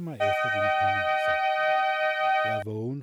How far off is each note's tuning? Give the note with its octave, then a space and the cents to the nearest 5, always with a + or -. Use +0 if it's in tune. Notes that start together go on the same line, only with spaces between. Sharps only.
D#5 +0 G5 -40